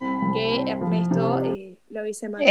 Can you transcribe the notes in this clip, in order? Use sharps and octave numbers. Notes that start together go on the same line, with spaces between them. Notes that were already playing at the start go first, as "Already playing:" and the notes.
Already playing: C2 C4 B5
C2
C4
F3
C3